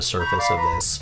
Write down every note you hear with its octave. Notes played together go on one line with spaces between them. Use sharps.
A#5 B5 C#6 G6
D5 F5 B5 D6
B4 A#5 B5